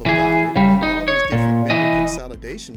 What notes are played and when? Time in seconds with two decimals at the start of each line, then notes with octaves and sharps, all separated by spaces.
0.06 E3 G#4
0.56 C#3 G3
0.83 D#4
1.08 C#5
1.32 A#2
1.70 E3 D#5